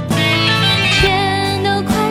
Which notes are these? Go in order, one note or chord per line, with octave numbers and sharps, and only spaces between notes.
D#4
E4
A4
G4
G4
F#4
G4